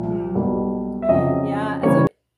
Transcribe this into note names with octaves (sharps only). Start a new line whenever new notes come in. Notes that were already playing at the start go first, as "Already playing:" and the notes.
Already playing: C2 A#2 F3
B1 B2 G3 A#3
E5
F2 C#3 F#3 D#5
C#3 E3 G3 A#3 C#5